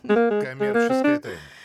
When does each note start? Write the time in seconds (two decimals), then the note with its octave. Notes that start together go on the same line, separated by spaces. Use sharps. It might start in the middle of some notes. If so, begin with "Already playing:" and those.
0.09 G#3
0.16 A#3
0.30 G#3
0.60 G#3
0.74 A#3
0.89 C4
1.04 D4